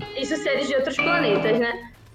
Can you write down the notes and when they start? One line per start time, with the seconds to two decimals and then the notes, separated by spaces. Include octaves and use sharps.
0.02 G#4
0.99 A#2 D3 E3 D5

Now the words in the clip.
Isso seres de outros planetas, né?